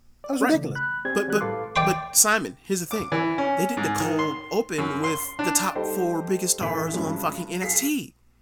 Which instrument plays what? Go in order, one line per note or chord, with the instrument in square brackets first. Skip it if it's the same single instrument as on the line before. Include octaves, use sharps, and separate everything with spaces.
[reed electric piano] D5
C#3 E3 A3
B5 F#6
C4 G4 G#4 D5 G#6
E3 F#3 G3 G4 F#6
A2 A4 B4 F5 C6 D6
[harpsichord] D5 G5 C6
[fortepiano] D6
E3
C#4
G#2
D#3
C6
F#2
C6
D4
[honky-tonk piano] G3 D#4 G4 A4 C5
A1 A2 D#3 E3 G#5 B6
G2 C#3 F3 F#3 G#3
B1 G#4 F5 B6 C7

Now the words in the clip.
That was Right. ridiculous. But but but Simon, here's the thing. They did the cold open with the top four biggest stars on fucking NXT,